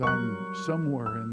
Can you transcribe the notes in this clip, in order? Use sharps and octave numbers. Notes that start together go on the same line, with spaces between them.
F#3 G3 A#4 C#6 F#6
E6